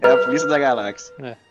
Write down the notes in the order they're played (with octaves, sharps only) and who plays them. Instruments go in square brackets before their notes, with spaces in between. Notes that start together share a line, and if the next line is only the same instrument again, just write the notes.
[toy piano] B4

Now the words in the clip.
é a polícia da galáxia. É.